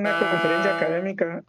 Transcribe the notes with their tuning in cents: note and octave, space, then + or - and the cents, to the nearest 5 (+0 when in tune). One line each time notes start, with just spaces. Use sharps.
E3 +25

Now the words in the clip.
una conferencia académica